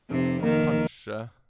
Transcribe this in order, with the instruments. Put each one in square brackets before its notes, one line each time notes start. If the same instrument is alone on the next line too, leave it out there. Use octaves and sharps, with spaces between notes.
[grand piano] F1 [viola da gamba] C3
[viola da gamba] D#3 [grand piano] A#3